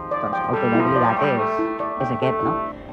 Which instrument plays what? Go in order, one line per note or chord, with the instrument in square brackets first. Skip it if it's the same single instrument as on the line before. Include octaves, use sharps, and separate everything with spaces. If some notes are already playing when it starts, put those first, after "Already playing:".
Already playing: [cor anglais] F3
[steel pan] D5
G5
[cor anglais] G3 [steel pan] A4
[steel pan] E4
[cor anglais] F3
[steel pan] D5
[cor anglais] G3
[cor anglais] A3 [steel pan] G5
[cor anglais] G3
[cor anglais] A3 [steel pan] A4
[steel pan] E4
[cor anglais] A3 [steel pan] D5
[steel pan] G5
[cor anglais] A3 [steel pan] A4
[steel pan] E4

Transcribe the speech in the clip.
doncs el tema obligat és, és aquest, no?